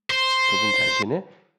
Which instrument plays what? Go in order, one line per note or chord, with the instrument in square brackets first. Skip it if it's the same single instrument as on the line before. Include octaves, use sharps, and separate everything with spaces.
[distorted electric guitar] C5